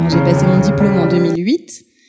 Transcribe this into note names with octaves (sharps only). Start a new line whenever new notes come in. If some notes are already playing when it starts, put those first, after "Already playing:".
Already playing: E2
C#3
D#2
C#3
G3
G3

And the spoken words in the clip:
Hein. J'ai passé mon diplôme en 2008